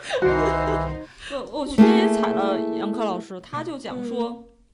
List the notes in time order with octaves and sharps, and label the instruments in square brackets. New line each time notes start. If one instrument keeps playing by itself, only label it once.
[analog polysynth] C2 D#3 [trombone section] E3 [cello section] D#4 C5 [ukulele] F#4
[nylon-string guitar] A3 A#3 E4 G#4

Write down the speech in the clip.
我我去年也采了杨科老师，他就讲说。